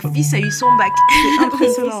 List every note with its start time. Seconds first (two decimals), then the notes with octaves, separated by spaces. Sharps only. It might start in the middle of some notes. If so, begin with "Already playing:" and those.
0.04 D3
0.43 G#6
0.63 B5
0.94 B5
1.62 B4